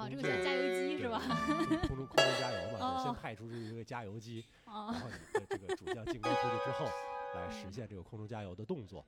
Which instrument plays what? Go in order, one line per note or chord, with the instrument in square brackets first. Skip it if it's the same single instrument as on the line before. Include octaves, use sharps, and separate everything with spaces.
[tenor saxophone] F#3 [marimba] G4 C#5
[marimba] E3 A3 [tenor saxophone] D5
[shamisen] C#5 E5
[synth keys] B4 C#5 G5 G#5 D#6